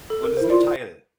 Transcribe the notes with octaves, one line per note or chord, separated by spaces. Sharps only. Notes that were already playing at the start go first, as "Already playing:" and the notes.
A4
A#4
E4 C5
F4 D5